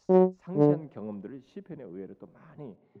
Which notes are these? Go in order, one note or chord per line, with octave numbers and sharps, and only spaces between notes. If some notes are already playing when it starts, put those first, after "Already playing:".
F#3
D3